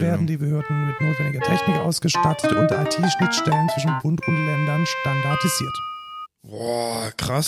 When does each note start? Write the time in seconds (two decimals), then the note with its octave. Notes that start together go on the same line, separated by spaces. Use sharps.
0.60 A4
0.99 C5 C7
1.41 C#4 A#4 G#5
2.14 F3
2.30 D5
2.44 D#4
2.71 G4
2.85 D#4
3.03 G5
3.22 A#3
3.37 E4
3.52 A5
3.68 E5
3.87 C3
4.23 C5 D7
5.30 D#6